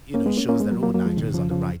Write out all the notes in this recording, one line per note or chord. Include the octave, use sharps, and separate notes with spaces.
A#3 C#4
G#3 B3
A#3 C#4
A#3 C#4
G#3 B3
F#3 A#3
F#3 A#3
F#3 A#3
F3 G#3
B2 D#3
C#3 F3
C#3 F3